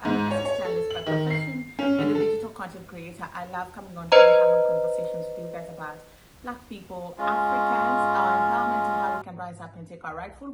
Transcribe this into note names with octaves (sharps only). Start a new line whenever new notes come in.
G#2
C#5
C#5
A4
F#7
D#3
C7
C#4
D3
A4
B4 C5 D#5 A#5
G#3 C#4 F4